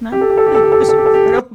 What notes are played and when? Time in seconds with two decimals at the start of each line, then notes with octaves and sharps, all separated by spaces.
0.12 G4
0.21 A4
0.30 G4
0.37 A4
0.47 G4
0.55 A4
0.64 G4
0.72 A4
0.80 G4
0.89 A4
0.97 G4
1.06 A4
1.14 G4